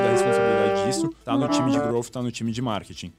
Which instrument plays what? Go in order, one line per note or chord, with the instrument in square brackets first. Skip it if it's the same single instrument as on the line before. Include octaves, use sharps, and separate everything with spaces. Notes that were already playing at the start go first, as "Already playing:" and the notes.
Already playing: [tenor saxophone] G3
[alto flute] F#4
A#4
E4
C#4
[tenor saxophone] D3
[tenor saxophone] E3 [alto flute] D4
[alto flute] C#4
[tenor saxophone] D3